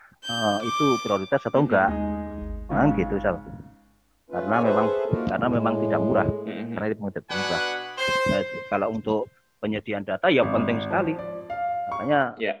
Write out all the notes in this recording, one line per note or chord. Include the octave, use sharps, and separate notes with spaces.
G6
D6
D#2 G#3 D#4 G#4
G#1
G#2 C#3 F4
A3 C#4 F4 B4
G4 C#5 D5 F5 G#5
G#4 A4 B4 C5 E5
A#3 D#4 F4 F#4 A#4
A2 G#3
B2 D4 B4 F#5 G#5 B5
C5
G#1
F3
D5
F5
C#6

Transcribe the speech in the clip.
eh, itu prioritas atau enggak. Mm. kan gitu sal karena memang karena memang tidak murah mm-hmm. karena itu tidak murah nah, kalau untuk penyediaan data ya penting sekali makanya yeah.